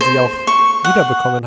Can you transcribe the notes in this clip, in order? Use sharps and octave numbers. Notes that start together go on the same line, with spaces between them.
C5
C#6
F#5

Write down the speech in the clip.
sie auch wiederbekommen